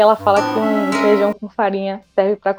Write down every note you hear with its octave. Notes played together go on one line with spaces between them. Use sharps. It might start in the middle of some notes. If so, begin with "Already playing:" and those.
G2
A2 F3 B3 C4 D4
C#4 E5
G#3 A#4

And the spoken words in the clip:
ela fala que um feijão com farinha serve